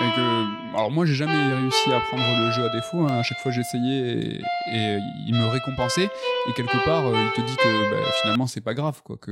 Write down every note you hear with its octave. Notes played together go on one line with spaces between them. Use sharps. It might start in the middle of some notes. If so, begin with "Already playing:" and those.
Already playing: E4
G4
A4
E5
F5
F5
E5
C5
B4
G4
A4
C5
E5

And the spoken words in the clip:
Et que alors moi j'ai jamais réussi à prendre le jeu à défaut. Hein. À chaque fois j'essayais et, et il me récompensait et quelque part euh, il te dit que bah, finalement c'est pas grave quoi, que